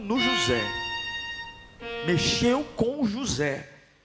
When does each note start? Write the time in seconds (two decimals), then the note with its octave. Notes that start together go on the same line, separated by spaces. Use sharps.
0.15 F4 F#5
0.55 A#5
1.80 A#3